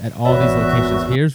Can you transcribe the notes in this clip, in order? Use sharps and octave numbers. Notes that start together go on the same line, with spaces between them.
G#1 E2 F#4 C#5 D5 E5 B5